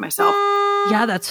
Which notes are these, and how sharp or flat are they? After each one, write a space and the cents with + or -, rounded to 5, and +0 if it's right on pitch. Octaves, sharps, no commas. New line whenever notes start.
G#4 -45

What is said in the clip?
myself. Yeah, that's